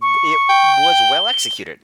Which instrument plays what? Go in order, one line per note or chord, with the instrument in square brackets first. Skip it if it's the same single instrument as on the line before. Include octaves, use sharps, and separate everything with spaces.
[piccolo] C#6
[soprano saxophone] G5
[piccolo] G7